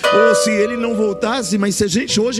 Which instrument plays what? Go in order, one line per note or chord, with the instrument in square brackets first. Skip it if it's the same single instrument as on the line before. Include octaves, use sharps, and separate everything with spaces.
[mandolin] B4 D5 D#5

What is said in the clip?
ou se ele não voltasse, mas se a gente hoje